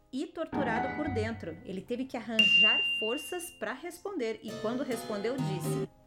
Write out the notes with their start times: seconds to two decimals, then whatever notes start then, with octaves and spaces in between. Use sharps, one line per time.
0.52 A1 E2 F3
0.75 F#5 B6
1.06 G2
2.39 F7
4.48 C3 A#3 A4 D5 D#5
4.91 B2 F#3 B3 G#4 F5 G#5
5.38 G#2 D#3 G#3 G5 A#5
5.64 A#3 C4 C#4 D#4 G4 C#5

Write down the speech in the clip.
e torturado por dentro. Ele teve que arranjar forças para responder e, quando respondeu, disse: